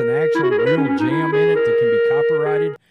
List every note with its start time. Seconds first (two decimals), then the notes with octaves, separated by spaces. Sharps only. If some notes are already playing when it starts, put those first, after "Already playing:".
Already playing: A#4
0.35 E4
0.43 F#4
0.51 G#4
0.58 A#4
0.66 B4
0.77 C#4
0.88 C#4
1.00 D#4
1.10 E4
1.32 G#4
1.55 A#4
2.39 A#4
2.45 G#4